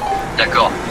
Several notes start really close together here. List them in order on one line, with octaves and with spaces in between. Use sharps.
G#5 G5 G#4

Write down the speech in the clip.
D'accord.